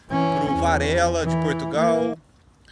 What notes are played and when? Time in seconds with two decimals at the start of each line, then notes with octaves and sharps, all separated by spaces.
0.10 E3 C#4
0.56 E2
1.22 E3
1.78 A#3